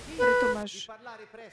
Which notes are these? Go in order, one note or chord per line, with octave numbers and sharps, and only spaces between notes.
B4